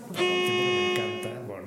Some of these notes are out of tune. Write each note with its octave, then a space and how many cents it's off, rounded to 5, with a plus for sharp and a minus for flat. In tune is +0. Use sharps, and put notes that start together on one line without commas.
G#3 -10 F#4 -40